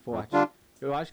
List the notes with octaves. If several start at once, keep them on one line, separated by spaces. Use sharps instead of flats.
F2
D3 G3 D4 F4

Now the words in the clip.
fortes. Eu acho